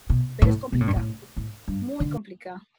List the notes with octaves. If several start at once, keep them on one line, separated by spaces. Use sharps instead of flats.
B2
A2
B2
A2
G2
A2
A2
G2
D3